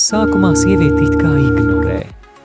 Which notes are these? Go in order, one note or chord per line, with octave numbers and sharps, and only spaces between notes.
D#2 A2 D4 A#4